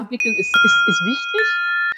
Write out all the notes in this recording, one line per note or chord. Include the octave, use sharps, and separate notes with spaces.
D#7
F6
A6